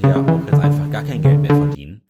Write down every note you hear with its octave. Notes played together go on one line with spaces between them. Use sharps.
C#3
C#3
E3
D3
D3
D#3
C#3
D3
D3